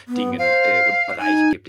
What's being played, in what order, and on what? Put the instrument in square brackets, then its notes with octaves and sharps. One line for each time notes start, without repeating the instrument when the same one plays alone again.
[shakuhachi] B3
[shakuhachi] C5 [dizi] F5
[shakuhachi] D#4 [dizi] G#5